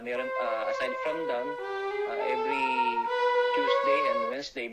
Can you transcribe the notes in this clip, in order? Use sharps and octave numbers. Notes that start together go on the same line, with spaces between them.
C5
C#5
C5
B4
G4
G#4
A4
A#4
B4
B4
C#5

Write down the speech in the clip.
meron ah, aside from down ah, every Tuesday and Wednesday